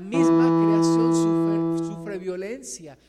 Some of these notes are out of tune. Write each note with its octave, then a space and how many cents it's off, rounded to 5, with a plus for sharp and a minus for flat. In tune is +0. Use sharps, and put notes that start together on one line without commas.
E3 +5